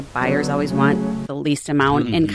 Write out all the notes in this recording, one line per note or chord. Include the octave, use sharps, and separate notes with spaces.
D3 F#3 B3
C#3 F#3 A3 C#4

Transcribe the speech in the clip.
Buyers always want the least amount, and Mhm.